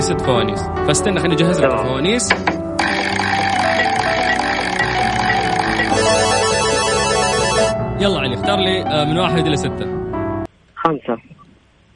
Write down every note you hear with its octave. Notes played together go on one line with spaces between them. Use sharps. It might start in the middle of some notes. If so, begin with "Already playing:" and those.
Already playing: G1 F#2 E3 G4 A4
G1
F#4
G3 G4
E2
D3 F#4
C#4
E3 F#4
A4
D2 C#5
D5
C#3 E5
G3
G3
F#2
E3
D4
G3
G2
E3 G5
G5
B3 F#5
E5
A3 F#5
G5
B1 F#5
E5
B2 F#5
D4
F#3
B1
F#5
A2 G5
F#5
A3 F#5
G5
E3 F#5
A1
G2
A3 E5
F#5
G3 G5
C#2
C#3
C#2
G3 F#5
B1
A2 E5
B1
G3
G2
E3 F#5
C#4
B2 G5
F#5
F#1
E5
E2 F#4
F#3
F#3
A1
G2 E4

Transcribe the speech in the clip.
ست فوانيس. فاستنى خليني أجهز لك. الفوانيس. يلا علي اختار لي آه، من واحد إلى ستة. خمسة.